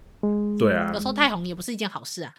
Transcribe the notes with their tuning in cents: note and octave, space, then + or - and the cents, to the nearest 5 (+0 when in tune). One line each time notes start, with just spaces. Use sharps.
G#3 +0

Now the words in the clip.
对啊，有时候太红也不是一件好事啊。